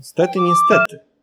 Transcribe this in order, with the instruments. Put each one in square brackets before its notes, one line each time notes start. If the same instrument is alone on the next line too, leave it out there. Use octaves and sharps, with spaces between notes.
[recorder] G5
D6
[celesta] E5 F6 E7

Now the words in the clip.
Stety, niestety.